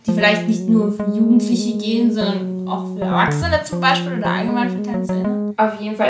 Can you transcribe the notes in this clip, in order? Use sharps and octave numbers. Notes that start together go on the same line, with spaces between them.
F3
F#3
F3
F#3
F3
F#3
G#3
G#3
F#3
G#3
F#3
F#3
F3
D3
F2
F3
F3
F#3
G#3
F#3
G#3
F#3
F#3
G#3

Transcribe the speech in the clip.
Die vielleicht nicht nur für Jugendliche gehen, sondern auch für Erwachsene zum Beispiel oder allgemein für TänzerInnen? Auf jeden Fall.